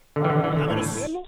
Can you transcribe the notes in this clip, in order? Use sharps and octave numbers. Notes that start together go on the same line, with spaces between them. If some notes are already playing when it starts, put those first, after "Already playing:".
D3
E3
D3
E3
D3
A2